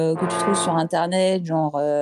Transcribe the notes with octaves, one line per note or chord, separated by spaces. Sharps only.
F#2 A2 C#3 F3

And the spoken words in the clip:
que tu trouves sur Internet, genre